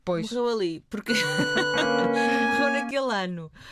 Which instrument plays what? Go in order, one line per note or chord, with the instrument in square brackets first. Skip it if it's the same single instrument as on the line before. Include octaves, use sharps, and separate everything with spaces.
[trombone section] D3 B4 [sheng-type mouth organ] F#6
[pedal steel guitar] A#3 C#4
[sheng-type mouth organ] G#5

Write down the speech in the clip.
Pois. Morreu ali. Porque. morreu naquele ano.